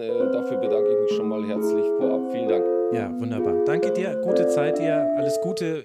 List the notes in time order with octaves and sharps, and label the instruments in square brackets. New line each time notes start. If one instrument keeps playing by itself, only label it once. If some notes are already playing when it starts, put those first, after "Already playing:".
[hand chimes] B4
C4 C5
G#4
A3
E4 G#4
C4 C5
F4 A4
B3
F4 G#4
A3 C5
C4 F4 A4 D5
D4 E5
A4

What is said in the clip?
Äh, dafür bedanke ich mich schon mal herzlich vorab. Vielen Dank. Ja, wunderbar. Danke dir, gute Zeit dir, alles Gute.